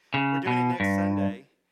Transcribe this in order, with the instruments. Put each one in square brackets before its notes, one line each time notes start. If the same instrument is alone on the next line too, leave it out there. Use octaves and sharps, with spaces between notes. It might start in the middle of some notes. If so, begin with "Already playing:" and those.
[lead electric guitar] C#3
B2
G2